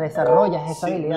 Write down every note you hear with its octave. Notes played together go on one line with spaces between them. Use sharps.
D#5
B4
A5
A#5